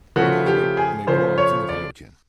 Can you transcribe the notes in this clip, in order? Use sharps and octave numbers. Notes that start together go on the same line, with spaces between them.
C#3 F3 A3 F#4
G4
G#4
C#3 F3 A3 C5
C#5
D5